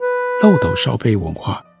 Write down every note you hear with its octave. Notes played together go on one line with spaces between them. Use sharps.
B4